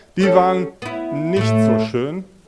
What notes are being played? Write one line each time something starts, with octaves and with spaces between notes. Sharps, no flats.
C#4 G4 A4
B3 E4
A2 A3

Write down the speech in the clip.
die waren nicht so schön.